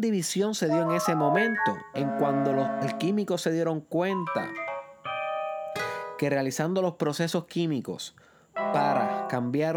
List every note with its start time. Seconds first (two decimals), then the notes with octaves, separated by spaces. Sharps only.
0.69 E5 A#5 E6
0.85 D#5 C6 C#6 E6
1.03 F#5 G#5 D#6 E6
1.20 D#5 F5 B5
1.33 G#4 G#6 C#7
1.55 A5 C#6 F#6 G#6 A#6
1.95 C#3 A3
4.10 B5 C6
4.27 C#5 B5 D6 E6 G6 D7
4.38 E4 A#6
4.55 E5 D#6 C7 D7
4.68 C#5 G#5 A#5 C#6
5.05 D5 D#5 G5
5.76 G#4 B4
8.56 F3 G#3 F#4 G4 E5 B5